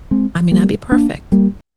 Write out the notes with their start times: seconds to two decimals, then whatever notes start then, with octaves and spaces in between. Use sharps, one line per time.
0.11 G#3 C4
0.51 G3 A#3
0.92 A#3 D4
1.32 G3 A#3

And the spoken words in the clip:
I may not be perfect.